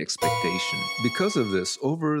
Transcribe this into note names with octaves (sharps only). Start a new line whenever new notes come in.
B4 F5 B5 C#6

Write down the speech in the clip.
expectation. Because of this, over